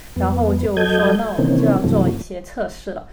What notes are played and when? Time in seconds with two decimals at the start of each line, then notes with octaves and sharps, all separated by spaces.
0.16 F2 B3
0.77 F#3 A4 D#5 G6 G#6
1.38 C3 D#3 E3 A#3 C4 C#4
1.84 G2 C3 E3 F#3 A3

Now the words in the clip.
然后就说那我们就要做一些测试了。